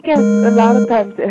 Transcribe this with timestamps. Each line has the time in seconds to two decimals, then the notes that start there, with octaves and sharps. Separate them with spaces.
0.16 G#3 A#4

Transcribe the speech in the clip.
guess a lot of times it